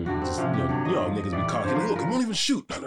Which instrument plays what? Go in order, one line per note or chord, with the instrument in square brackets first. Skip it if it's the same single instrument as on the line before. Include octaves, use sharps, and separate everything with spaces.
[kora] G2 D3 G3 F#4
C4
C3 F3 C#4
G4
G2 D3 F#3 C#5
D#5
G#2 F3
D#5
A2 E3 G3 D5
C#5
G2 D3 F3 C5
A#4
B4
F3 A#4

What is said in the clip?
And just you know, you know, niggas be cocky like, "Look, it won't even shoot."